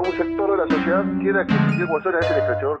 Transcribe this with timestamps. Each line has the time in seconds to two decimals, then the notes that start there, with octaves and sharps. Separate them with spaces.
0.04 E4
0.70 F#3 G3 C4 C#4
1.49 D3 F3 G#3 A3 C4
1.69 F6 D#7
2.21 G2 B4 D#5 F5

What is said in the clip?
un sector de la sociedad queda que Ezequiel Guasora es el escrachador